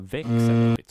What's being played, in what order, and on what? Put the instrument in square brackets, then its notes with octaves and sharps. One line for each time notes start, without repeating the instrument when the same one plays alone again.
[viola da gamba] A#2